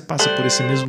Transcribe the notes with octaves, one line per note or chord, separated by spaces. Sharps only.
G3 A3 A4 C5 F#6 F#7